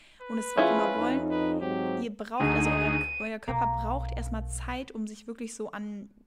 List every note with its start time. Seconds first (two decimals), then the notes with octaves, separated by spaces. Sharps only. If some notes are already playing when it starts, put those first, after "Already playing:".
0.22 B4
0.57 F3 C#4 E4 F4 G#4
0.97 F2 D#4
1.31 B4
1.61 G#2 F#3 C4 G4
2.40 D2 D#4 G#4 D#7
3.48 B1 A#3